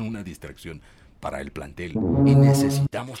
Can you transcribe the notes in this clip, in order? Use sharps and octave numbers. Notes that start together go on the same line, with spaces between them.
A2
F#2
E2
C#3